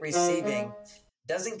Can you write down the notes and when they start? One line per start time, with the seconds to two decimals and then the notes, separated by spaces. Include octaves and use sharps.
0.13 F3
0.43 G#3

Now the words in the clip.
receiving doesn't